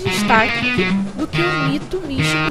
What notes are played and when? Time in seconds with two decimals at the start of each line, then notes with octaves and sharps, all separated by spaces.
0.06 F#3
0.17 G#3
0.28 G#3
0.38 G#3
0.48 A#3
0.63 B3
0.78 F#3
1.34 D#3
2.19 D#3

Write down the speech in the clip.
destaque do que o mito místico